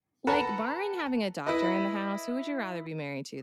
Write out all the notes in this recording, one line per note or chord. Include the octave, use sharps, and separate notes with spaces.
A4 B4 F#5 A5 A#5
E4 B4 D#5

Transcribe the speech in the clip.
like, barring having a doctor in the house, who would you rather be married to